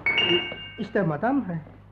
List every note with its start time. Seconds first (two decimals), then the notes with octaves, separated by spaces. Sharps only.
0.06 C#7
0.18 F7
0.29 F7